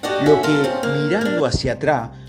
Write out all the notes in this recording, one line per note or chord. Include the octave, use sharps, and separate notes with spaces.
F#4 G4 A4 D5 D#5 F#5
C#4 F#4 E5
F4 A4 A#4
C4 C#4
A#3
A#3 D4